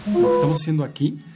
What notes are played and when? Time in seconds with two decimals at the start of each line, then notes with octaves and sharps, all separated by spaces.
0.06 G#3
0.14 F4
0.23 B4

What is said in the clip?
lo que estamos haciendo aquí,